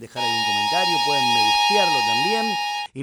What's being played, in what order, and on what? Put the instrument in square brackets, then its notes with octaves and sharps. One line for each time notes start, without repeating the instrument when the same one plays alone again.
[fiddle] G#5 A#5